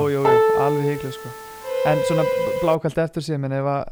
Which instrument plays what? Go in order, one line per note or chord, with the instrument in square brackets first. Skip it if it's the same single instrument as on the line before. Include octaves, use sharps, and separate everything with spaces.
[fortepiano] A4
[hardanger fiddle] B4 C5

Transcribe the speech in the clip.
jú, jú, alveg hygglega sko. En svona blákalt eftir menn ef,